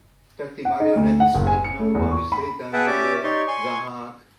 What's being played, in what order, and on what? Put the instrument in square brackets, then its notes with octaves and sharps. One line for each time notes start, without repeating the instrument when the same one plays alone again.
[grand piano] F#5
D#4
D2
F#5
F#1
G#5
C#7
A3
E2
C#6
B5
[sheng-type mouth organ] G#4 B4 E5 F#5 G5 A5
C#4 G4 D5 E5 D6
D#4 G4 C#5 D5 C6 C#6
G#5 C6 C#6